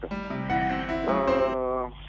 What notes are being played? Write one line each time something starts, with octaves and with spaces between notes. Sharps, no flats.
G3
C3
E3 F#5
C4
E4
F#3
C4 C5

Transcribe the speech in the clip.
dată. Uh,